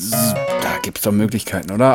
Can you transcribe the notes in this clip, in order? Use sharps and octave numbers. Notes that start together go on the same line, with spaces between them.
C#3 D#5
C#5
F#3 B3
B4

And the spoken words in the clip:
Da gibt es doch Möglichkeiten, oder?